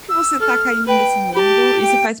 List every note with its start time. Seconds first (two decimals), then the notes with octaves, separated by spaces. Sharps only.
0.09 E6
0.40 A4 F6
0.87 B4 G5
1.34 G4 A5 B5
1.82 G5